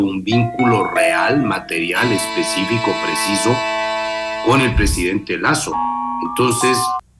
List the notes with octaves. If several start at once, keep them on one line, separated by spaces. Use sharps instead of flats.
F4 F5
F#5 E6
E4 E5 F5 E6
D6
A3 E4
B3 G#5 A#5 C#6
D6
F#5 C6 D6